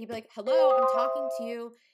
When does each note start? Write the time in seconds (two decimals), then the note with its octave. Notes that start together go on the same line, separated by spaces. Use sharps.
0.47 C5
0.59 G5
0.70 D#6
0.82 C6
0.94 E5